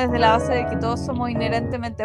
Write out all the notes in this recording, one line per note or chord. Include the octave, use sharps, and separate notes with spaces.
D#2 C#3 G#3 C#4 D#5
B4
C#5
D#5
F#5
E5
F#2 C#3 E3
C#2 B2 A#3 C#4 D#5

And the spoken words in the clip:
desde la base de que todos somos inherentemente